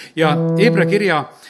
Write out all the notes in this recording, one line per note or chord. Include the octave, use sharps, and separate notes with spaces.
E3